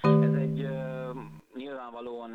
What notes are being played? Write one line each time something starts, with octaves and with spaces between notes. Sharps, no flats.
D#3 A3 G4 D5